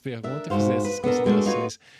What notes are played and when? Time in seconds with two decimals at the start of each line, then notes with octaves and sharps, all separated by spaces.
0.23 D4 A#4 E5
0.50 G#2 C#3 F#4 C5 F5
0.84 B4
1.04 B3 D4 A4 A#4
1.26 G#3 A3 D4 F#4
1.46 D#4 F4 F#4 B4 C#5